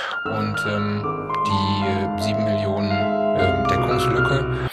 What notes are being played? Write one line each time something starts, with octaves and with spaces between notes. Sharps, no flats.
F6
G#1 E6
F6
G#3 E6
G#1 D6
C6
G#2
A5
B5
G#2 F5
G#1 E5
G#2
F5
G#3 E5
C2 F5
D6
B2
E6
C2 F6